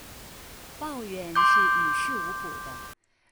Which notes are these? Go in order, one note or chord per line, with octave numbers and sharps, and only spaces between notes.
C6 D6 G6